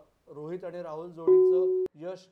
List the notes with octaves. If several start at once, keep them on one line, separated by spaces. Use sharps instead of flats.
F#4